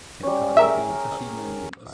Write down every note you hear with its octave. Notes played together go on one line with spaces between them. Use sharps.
G3 C#4
G#4 A#4 E5